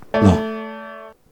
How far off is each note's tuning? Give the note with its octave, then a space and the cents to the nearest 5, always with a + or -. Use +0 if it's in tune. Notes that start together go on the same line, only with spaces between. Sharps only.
A3 +0 D5 -40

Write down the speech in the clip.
no.